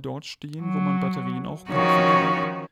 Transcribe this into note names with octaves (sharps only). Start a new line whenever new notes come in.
F#3
D#3 F3 C#4 D#4 F#4 C#5